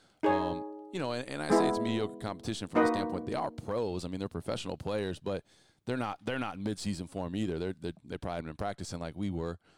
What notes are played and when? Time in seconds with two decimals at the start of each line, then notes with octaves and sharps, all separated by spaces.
0.23 D#4 G#4 C#5
1.50 G#3 B3 E4
2.75 A#3 D#4 F#4 B4 D#5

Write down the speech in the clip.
um, you know, and, and I say it's mediocre competition from the standpoint they are pros. I mean, they're professional players, but they're not they're not in midseason form either. They're, they're they probably been practicing like we were.